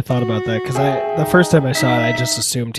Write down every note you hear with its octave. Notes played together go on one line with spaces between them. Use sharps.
F#4
G#4 E5 G5
D#4
D#4 E5 B6